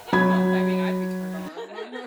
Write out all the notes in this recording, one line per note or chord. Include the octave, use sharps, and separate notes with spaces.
F#3 B5 G#6